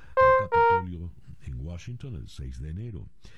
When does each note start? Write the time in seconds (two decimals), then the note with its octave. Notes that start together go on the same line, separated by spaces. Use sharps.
0.17 C5
0.52 A#4